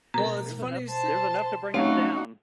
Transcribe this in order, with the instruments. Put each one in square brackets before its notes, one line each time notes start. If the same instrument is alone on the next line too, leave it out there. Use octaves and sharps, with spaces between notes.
[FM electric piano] B2 [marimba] A#4 A#5
[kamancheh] C5 A5
[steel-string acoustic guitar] F#2 A3 F5 [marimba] C4 [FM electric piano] C#4 [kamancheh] D#4 F#4